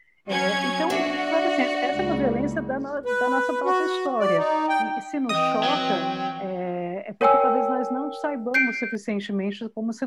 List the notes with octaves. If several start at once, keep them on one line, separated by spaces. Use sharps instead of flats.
F#3 C#4 G#6
D4 F#4 E5
F#1 C#2
B4
F#4
D5
D#4
G5
E3 C4 D#5 G5 D#6
F#3
A#4 C#5 G5 G#5 E6
G6 C7 D7